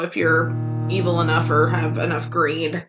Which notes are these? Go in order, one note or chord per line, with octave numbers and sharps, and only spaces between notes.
A#2 D#3